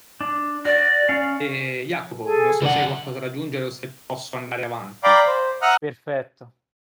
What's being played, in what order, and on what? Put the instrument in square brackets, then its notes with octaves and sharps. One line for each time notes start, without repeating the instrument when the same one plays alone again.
[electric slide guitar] D4
[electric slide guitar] F#4 [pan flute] D5
[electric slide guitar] C#4 F5
[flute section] G#4 A4 G#5
[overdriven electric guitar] C#3 F#5 [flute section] D4
[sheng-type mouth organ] D5 F5 G5 A#5 B5 D6
C5
E5 F#5 A#5 D#6 F6 F#6